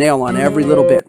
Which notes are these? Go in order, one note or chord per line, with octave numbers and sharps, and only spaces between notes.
F#3
G#3
F3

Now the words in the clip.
nail on every little bit.